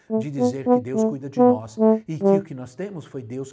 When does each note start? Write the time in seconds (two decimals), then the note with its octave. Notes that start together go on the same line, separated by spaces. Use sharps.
0.11 A3
0.39 B3
0.67 B3
0.94 A3
1.38 B3
1.79 A3
2.22 G3